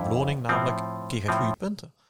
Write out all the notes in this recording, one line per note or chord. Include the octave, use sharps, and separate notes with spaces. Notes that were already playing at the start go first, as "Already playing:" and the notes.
Already playing: F2 D3 E4
A2 F3 C4
A2 F3 C4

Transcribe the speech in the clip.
beloning, namelijk, oké, je hebt goede punten.